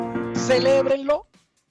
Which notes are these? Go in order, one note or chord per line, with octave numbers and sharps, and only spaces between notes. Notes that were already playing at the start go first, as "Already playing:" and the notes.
Already playing: A#2 F3 A#3 F5
A#2
A#2
F3